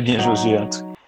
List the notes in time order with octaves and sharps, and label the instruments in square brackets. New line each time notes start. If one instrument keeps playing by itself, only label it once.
[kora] F#3 D#4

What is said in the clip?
bien, Josué.